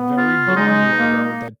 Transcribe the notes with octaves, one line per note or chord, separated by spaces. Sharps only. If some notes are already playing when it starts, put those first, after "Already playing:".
Already playing: B3
F4
F#3
G#3 D#4
A#3